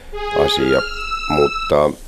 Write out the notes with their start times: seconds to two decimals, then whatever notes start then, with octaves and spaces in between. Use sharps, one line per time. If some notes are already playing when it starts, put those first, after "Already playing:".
0.11 G#4
0.55 F6
0.84 E6